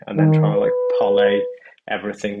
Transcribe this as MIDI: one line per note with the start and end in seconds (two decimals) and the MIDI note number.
0.16 0.48 51
0.53 1.52 71